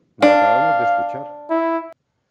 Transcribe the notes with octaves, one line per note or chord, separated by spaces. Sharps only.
D4 F5
E4